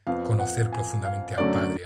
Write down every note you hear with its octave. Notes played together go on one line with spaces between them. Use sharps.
F2 F3 B3 F5
F#5
G#5
F5
F#2 D3 F#3 A3 C#4 D5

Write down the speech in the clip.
conocer profundamente al Padre,